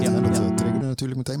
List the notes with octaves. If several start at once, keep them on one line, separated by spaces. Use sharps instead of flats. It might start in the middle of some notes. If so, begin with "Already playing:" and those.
Already playing: A2 F#3
A2
A2